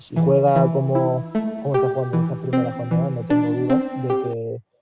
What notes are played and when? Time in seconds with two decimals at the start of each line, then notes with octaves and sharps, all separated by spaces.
0.16 E3
0.56 E3
0.95 E4
1.35 A3
1.74 G4
2.13 E3
2.53 C4
2.91 E3
3.30 D4
3.70 C4
4.10 G4